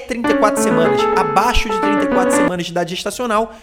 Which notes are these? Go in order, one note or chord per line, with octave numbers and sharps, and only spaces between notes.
D4
C#4
A3
B3
G#4
A4
A4
A4
D4
C#4
B3
C#4
D4